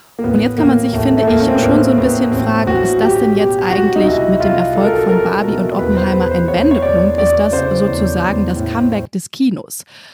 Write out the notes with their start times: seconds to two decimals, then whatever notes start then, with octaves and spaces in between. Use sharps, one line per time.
0.19 A#3
0.24 A1 B3
0.58 A1 A#3
0.93 A1 A3
1.17 A3
1.27 A1 A#3
1.40 C#4
1.48 C4
1.55 B3
1.62 A1 A#3
1.98 A1 B3
2.32 A1 C4
2.67 A1 F#4
3.01 F#3 G4
3.36 B2 G4
3.70 F#3 F#4
3.96 D#4
4.05 C2 E4
4.40 C2 F4
4.75 F#3 A4
4.85 A#4
4.96 A4
5.09 F#3 A#4
5.44 B2 A#4
5.79 E2 B4
5.97 C5
6.13 E2 B4
6.31 C5
6.48 E2 C#5
6.71 C#5
6.82 E2 D5
7.18 E2 D5
7.52 C#3 C5
7.87 E2
8.22 E2
8.56 A2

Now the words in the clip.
Und jetzt kann man sich, finde ich, schon so ein bisschen fragen, ist das denn jetzt eigentlich mit dem Erfolg von Barbie und Oppenheimer ein Wendepunkt? Ist das sozusagen das Comeback des Kinos?